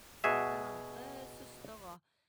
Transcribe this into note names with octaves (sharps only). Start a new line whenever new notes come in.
B2 F#4 G#4 E5